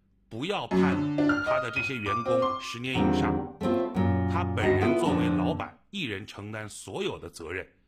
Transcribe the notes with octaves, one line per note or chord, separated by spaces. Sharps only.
F#2
D3
D4
F6
D#5
D#7
D6
C4
C6
E2 D3 D#3 G3 C4 F4
A3 B3 C4 F4
F#2 A#2
D2 G2 D#3 A3 F#4 D#5
B3 E4 F4 A4 B4
F2 A#2 D3 B3 D4 A5